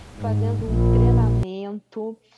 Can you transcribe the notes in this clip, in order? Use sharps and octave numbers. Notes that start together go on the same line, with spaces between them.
G#2
A#1